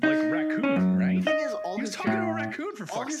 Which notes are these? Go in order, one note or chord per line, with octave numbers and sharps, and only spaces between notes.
D#4
C#4
F#2
D#5
A2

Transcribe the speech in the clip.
like raccoon? Right? The thing is, all he was his talking char- to a raccoon for all his